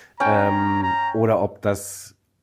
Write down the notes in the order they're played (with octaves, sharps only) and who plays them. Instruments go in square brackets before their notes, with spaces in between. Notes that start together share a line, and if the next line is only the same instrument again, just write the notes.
[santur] C#4 G5 [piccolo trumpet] A#5
[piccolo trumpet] A#5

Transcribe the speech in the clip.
Ähm, oder ob das